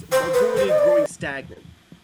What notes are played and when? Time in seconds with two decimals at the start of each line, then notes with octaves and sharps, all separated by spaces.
0.12 C5
0.34 B4
0.57 C5
0.69 D#5
0.79 D5